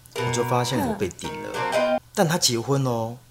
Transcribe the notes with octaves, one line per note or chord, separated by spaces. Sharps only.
B2 A#4
D#3
F#3 A#3 C4 D4
B3 F4 D#5 G5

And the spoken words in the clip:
我就发现我被顶了，但他结婚哦。